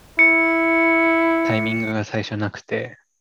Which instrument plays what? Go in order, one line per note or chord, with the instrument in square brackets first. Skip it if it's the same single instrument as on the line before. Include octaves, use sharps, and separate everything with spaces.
[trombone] E4 [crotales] C#7